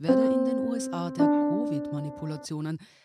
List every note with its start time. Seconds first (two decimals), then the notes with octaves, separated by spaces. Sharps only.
0.08 C4
1.19 D4